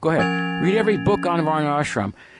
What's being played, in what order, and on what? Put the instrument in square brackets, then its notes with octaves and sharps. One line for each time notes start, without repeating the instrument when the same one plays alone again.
[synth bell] F3 C#4 G#6 A6 D7 F7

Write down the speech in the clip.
Go ahead. Read every book on Varnashram.